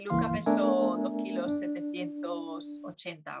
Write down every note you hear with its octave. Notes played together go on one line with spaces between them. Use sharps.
C#2 G2 E3 A#3 F5 C6
A3 B3 D4 A#4 E5 G#5
D4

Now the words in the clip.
Luca pesó 2 kilos 780